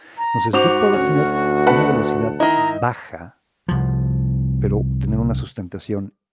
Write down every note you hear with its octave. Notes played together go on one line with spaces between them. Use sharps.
A#5
G#2 F#4 C5 D6 F7
D2 C#4
B4 F#5 A5
D#3 E4 D#5 A#5
C2 F3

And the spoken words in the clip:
Entonces, yo puedo tener una velocidad baja pero tener una sustentación